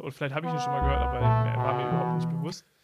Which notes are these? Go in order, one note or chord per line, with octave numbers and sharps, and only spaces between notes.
B3
C2
A#2 A3
B2
E3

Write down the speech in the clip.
Und vielleicht habe ich ihn schon mal gehört, aber er war mir überhaupt Mhm. nicht bewusst.